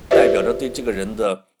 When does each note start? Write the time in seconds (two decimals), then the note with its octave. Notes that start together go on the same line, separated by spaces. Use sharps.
0.11 F4 G4 B4 C5 D5 E5